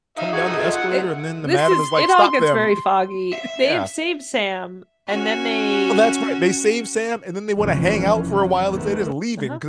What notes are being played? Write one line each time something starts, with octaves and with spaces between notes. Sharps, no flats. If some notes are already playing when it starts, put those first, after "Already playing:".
D#4 E5 F5
F#4 G#4
D#4 A4 D#5
F4 G#4 E5
F#5
C6
E5
C#4 F#4
F1 F2 E3 C#4
C3
D#3 A3 B3